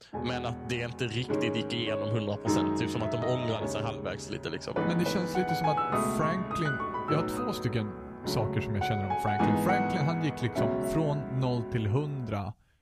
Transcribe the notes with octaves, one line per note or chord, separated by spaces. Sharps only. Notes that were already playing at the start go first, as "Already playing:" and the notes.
E1 E2 B2 G#5
F#5
G#2 D#3 G#3 C#4
C#5
F#2 D#3 G#3 D#4
E5
D#5
D#5
D#2 C#3 G#3 C#5
A1 G#2 E3 B3 D#4 B4
B4
F#5
F#5
G#5
E6
C#2 B2 A3 D#6
C#6
D#6
F#6
C#6
B5
B1 A2 F#3 B3 D#4 E6
D#6
C#2 C#3 F#3 A3
F#5
G#5
F#5
G#1 G#2 E3 B3 D#4 G#5
F#5
C#2 B2 F#3 C#4 E5
E5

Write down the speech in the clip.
Men att det inte riktigt gick igenom 100%. Typ som att de ångrade sig halvvägs lite. liksom. Men det känns lite som att Franklin, jag har två stycken saker som jag känner om Franklin. Franklin han gick liksom från 0 till 100